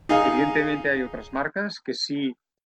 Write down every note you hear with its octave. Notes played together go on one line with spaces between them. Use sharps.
D#4 G#4 F5 G#5